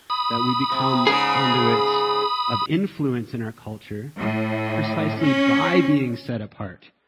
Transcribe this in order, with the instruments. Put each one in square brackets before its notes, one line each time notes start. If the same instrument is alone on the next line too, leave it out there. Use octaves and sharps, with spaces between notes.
[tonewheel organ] B5 D#6
[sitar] C3
[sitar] G#2 C#3 [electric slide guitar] G#4
[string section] A2
C#4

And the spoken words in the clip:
that we become conduits of influence in our culture precisely by being set apart